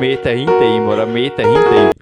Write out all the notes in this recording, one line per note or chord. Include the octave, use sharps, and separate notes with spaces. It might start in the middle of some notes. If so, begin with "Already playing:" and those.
Already playing: F#4 A#4
F#4 A#4
A#4
G#4
F#4
E4 G#4